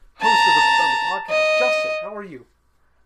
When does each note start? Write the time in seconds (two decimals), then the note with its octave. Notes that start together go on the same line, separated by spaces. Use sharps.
0.21 A5 A#5
1.30 D#5